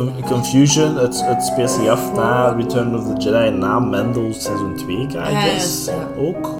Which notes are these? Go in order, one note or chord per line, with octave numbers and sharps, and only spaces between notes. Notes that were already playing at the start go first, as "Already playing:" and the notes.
C2 G#5
C3 F#3 A5
C2 F#5
E5
C3 F#3 C5
C#5
D#5
C2
C3 F#3
C2
C3 F#3
C#2 C#5
C3 D#3 C5
C#2
C3 D#3
C#2 C#5
C3 D#3 D#5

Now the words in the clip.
Confusion, het, het speelt zich af Of na Return of the Jedi en na Mendel seizoen 2, I Ja, guess. ja, ja. Ook.